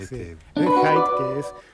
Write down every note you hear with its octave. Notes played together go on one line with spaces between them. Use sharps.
D4
B4
F#4
B4
D5